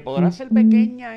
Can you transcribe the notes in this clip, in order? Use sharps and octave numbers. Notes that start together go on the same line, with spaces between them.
F3
A3